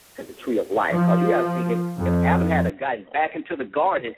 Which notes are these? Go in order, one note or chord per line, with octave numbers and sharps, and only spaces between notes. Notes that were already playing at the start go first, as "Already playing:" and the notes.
F3
F2